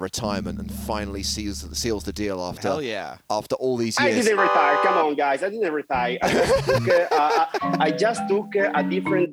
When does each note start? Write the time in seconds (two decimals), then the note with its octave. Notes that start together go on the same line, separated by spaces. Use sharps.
0.23 D1 G3
4.37 G4 B4 D5 G#5 C6 D#6
5.94 F3
6.22 D2
6.55 C#3
6.72 A#2
7.61 E3 F#3 C#4 F5 C#6
7.87 B4 D#5
8.17 G#3 G5
8.60 D4 A#4
8.76 F#3 C#4 A#5
9.05 D3 D#4 F4